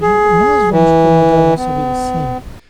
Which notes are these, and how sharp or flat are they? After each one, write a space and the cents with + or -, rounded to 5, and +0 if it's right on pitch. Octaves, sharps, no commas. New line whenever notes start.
G#4 +15
E3 -10
B3 +45